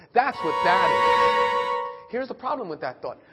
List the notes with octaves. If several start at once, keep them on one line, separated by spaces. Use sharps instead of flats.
A#4 B4 C#5 A#5 B5 C#6